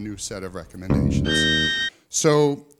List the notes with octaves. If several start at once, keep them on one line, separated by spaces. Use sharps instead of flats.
F1 C#2
D#2 G6 A#6